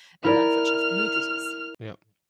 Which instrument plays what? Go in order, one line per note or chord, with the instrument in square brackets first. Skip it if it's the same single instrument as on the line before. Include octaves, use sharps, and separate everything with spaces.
[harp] E4 A#4 D5 [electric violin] F6